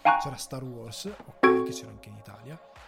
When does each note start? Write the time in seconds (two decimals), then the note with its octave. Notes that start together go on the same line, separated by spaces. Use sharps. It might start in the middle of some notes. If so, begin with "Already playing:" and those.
0.05 F5 G5 G#5 A#5 C#6 F#6
1.43 C4 F#4 A4 C#6 G#6 D7